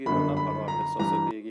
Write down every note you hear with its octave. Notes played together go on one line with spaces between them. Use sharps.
G1 F#2 D3 G3 B5
B5
A#5
G2 E3 G3 A#5